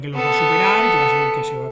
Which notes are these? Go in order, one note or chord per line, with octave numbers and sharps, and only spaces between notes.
B3 A4